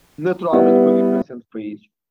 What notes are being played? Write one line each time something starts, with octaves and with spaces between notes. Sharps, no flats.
G3 B3 E4